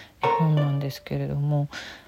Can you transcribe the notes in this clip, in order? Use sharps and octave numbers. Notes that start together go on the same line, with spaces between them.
A4 A#4 C5 C#5 F#5 A#5
D5